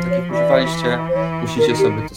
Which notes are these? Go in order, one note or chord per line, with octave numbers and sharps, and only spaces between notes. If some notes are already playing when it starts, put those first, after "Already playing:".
Already playing: F3
C#5
E3 D5
C5
E3 C#5
D#3 A#4
G4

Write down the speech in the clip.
takich używaliście, musicie sobie to